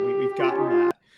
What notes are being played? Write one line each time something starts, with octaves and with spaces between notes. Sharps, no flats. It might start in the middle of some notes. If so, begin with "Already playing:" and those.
Already playing: G4
G4
F4
C#4
D#4
F4